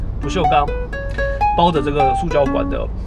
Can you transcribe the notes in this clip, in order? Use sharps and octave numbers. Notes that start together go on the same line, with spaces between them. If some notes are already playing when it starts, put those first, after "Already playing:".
D4
F#5
B4
C#5
C#5
G#5
D4
G5
B4
C#4